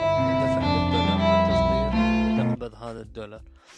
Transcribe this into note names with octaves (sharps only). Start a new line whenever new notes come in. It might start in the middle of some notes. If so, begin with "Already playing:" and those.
Already playing: G1 E4
C3
F2 D4
D4
G3
E4
B1 E4
A3 F4
B2